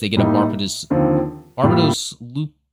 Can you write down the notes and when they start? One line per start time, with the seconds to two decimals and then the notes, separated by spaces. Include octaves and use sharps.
0.17 A2 G3 A#3 D#4
0.90 D#2 D3 F3 C4 F4
1.63 A2 G3 A#3 F4